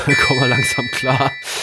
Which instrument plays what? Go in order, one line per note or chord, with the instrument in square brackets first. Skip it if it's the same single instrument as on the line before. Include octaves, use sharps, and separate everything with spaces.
[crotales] A6 B6 D7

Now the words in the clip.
komm mal langsam klar.